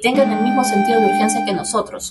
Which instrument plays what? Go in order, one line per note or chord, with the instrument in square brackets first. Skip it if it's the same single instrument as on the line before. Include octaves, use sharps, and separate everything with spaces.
[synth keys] G#3 A3 D4 [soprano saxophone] G5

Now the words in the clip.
tengan el mismo sentido de urgencia que nosotros,